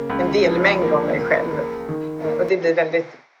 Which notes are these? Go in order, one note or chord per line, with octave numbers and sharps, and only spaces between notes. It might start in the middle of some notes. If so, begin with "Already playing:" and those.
Already playing: C#3 A#3
C#2
F3
A#3
A#3
A#3
D#3
A#3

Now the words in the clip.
en delmängd av mig själv. Eh, och det blir väldigt